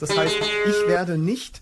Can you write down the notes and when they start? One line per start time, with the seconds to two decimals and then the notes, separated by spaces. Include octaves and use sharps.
0.09 G3
0.26 G#3
0.41 G#3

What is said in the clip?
Das heißt, ich werde nicht